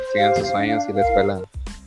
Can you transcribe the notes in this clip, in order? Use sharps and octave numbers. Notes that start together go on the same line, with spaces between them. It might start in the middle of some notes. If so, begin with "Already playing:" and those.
Already playing: C5
G4 F5
F5
D4
F5
A#4 F5